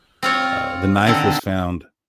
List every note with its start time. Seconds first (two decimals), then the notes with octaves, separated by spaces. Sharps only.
0.23 C4 F4 C#5
1.06 B2 D3 D#3 C4 A4